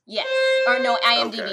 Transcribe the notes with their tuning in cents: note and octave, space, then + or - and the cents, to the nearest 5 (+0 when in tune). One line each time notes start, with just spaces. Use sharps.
C5 +10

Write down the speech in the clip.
Yes. Or no, IMDb.